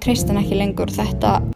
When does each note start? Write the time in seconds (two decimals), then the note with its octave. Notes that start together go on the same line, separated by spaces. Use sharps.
0.06 D1 B1 D#3 C4
0.18 C#2 G2 F3
0.34 A#1 D#3 G#3
0.80 G2
0.98 C2 F#3 A3
1.24 E1 D2 A2 A#3